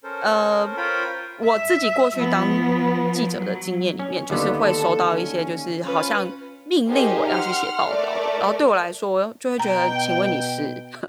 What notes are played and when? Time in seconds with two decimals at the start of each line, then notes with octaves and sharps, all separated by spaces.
0.04 C#4 A4 A#4 C5
0.77 F4 A#4 C5 C#5 G5 B5
1.44 E5
2.17 F3 B3
3.36 F#3
3.99 C#4
4.30 D#2 D3 B3
4.63 A4
5.09 C#4
5.85 C#4 F4 B4
6.87 D#4 G4 G#4 A#4 C5
7.28 F#5 C6 F6
7.87 A3 A#4 D5
9.60 B2 G5 A#5